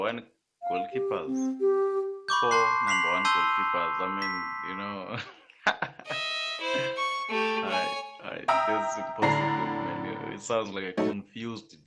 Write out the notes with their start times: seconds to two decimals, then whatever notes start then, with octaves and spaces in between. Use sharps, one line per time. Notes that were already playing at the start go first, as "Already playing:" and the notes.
0.63 F5
0.93 G4
1.27 C4
1.60 G4
2.28 B5 C#6 D6 G6
2.51 A5 C6 F#6 C7
2.87 F#6 B6 C7 F7 F#7
3.25 A5 C6 E6 G6 D#7 G7
4.22 B6
6.06 D#5 E5
6.60 E4 C5
6.98 C#6
7.29 A3 G4
7.68 C#5 G#5
8.48 E5 G5 A#5 D#6 E6 D7
9.22 A2 D3 D4 A#5 C7
10.97 F#3 A3 D#4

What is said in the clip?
one goalkeepers? four number one goalkeepers. I mean, you know, I, I, that's impossible, man. It sounds like a confused